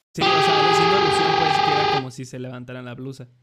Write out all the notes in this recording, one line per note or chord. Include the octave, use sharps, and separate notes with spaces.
G4 G#4